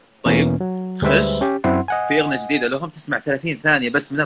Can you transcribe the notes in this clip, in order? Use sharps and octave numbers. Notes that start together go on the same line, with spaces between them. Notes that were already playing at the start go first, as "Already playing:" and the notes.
E2 B2 E3 A#3 C#4
F#3
D2 G3 G#3 B4 C5 E5
C#4 G4
F#2 C4 E4 F#5 C6
D#5 F#5 G#5